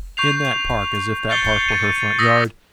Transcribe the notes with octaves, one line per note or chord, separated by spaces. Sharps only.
C#6 G6 C7 F7
C#6 G6 A6 C7 C#7 G7
A6 D#7
D#6 E6 A#6 B6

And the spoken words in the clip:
in that park as if that park were her front yard.